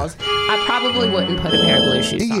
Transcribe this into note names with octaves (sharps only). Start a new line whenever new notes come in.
G#4 D6 F6 F#7
F#2 F#3
E2 G#2 A3 E6 G#6 G7